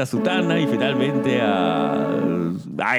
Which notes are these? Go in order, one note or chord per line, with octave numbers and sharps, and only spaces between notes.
A3 C#4